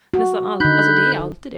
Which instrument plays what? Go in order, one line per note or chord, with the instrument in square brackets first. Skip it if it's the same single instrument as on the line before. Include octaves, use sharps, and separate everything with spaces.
[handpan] F#4
[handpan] D3 D#4 [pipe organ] B5 F#6 G6